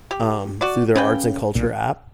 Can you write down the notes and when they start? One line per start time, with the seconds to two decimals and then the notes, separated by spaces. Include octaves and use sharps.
0.11 G4
0.61 F#4 D5
0.95 C#3 C#4 B4 G5
1.55 B1 A#2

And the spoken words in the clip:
um, through their arts and culture app,